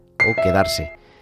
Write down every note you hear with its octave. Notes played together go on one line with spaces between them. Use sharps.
C7
E5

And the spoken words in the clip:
o quedarse.